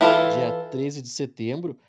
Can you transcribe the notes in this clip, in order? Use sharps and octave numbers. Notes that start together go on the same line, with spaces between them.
E3 E4 F4 G#4 A4